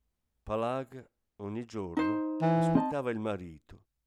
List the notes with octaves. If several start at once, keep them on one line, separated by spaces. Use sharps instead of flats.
D#4 C5
E3
C4 D#5 A5